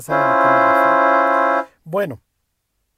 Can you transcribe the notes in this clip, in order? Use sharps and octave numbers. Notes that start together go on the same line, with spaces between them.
C#4 E4 F4 C5